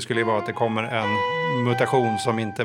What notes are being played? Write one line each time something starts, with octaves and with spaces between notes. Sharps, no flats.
F4
G#5
B4
G5